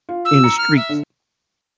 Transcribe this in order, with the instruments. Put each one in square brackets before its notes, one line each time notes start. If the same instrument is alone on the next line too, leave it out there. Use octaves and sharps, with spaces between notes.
[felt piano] F4
[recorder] E6
[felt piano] A#5 C#7
[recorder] F6
E5
[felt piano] D3